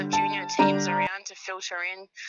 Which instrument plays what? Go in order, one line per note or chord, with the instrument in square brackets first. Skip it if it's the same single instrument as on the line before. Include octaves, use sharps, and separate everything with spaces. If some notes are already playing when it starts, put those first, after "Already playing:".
Already playing: [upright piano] D3 G3
A5
D3 G3 D4 A#5